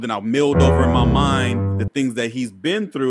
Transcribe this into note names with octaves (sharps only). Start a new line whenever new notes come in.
E2
C2
G2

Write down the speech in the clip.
Then I milled over in my mind the things that he's been through.